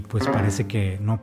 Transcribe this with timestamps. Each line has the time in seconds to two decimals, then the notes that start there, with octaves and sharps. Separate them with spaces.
0.21 C3
0.27 C#3
0.33 E2
0.39 G2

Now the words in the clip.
pues parece que no